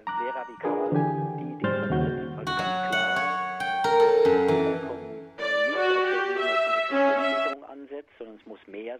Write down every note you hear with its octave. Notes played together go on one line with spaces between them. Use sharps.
A#5 D6 F#6
D4 F4 G#4 A#4 B4
D3 E3 G4 G#5
G#2 G3 C5 F6 G6 A6
D#2 C#3 F#4 G6
F#4
F#3
F#5
C#5
G5
A#4
A4
F#2
E3
D5
F#4
G4
E5
C#4
E5